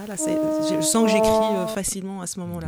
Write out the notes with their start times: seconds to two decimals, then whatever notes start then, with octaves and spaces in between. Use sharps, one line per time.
0.21 D#4
1.01 A3